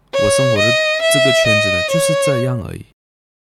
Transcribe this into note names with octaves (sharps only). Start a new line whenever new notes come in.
C#5
D#5
E5
D#5
C#5